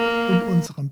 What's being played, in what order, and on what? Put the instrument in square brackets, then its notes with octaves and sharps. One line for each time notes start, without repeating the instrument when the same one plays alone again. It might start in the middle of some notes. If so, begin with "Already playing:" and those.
Already playing: [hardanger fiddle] A#3